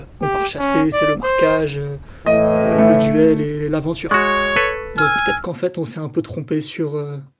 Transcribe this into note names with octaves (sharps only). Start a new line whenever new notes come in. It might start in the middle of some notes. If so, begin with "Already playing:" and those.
G4
C#4
D5
C5
A2 E3 D#5
A3
G#3 F#4 C#5 C#6
A4 B4
G#5 E6 F6